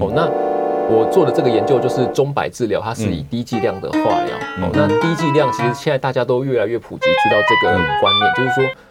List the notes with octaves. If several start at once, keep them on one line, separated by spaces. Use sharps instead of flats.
D#3 F#3 A3 B3 D4 F4
G4
D#4
F4
A3
C#4
D#4
A#4
G#3
E4
A2
C#3
C5
G#5
D#5
B5
F#5
B4
G#4
D6
F#5
B4
F#5
C5